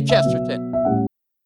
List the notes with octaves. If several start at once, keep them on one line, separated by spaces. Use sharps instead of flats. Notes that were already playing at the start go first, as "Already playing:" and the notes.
Already playing: C#3 A3
E5
B2 F#3 B3
E5
A2 G3 C#4 F#5